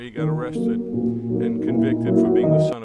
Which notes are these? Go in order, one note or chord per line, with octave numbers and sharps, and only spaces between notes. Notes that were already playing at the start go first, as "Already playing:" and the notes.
D#3
F#3 A#3
A#2 F#4
F#3 A#3 D#4
D#4
A#2 E4
D#4
F#3 A#3 E4
F#4
D#3 D#5